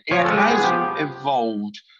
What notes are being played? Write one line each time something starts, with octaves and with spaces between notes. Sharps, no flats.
F3 C#5
G#3 A4
G4
B3 G#4
F3 G4